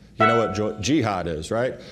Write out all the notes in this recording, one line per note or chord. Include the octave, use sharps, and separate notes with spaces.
E5 F#5